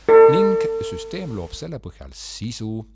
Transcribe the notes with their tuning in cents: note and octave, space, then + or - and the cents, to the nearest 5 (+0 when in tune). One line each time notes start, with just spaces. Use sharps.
A4 +40